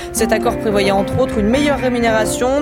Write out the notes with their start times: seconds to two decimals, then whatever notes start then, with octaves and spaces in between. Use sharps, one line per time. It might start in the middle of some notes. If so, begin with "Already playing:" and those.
Already playing: F4
0.16 A#3 G4
0.32 F4
0.45 C3 D4
0.70 D2 C4
0.84 A#3
0.97 G3 C4
1.26 C3
1.52 C3 A#3
1.79 C3
2.06 F1 C4
2.18 F4
2.24 D4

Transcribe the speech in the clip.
Cet accord prévoyait entre autres une meilleure rémunération,